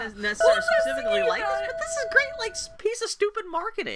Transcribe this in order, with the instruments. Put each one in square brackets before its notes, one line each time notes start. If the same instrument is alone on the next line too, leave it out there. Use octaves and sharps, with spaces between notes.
[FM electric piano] E5 F#6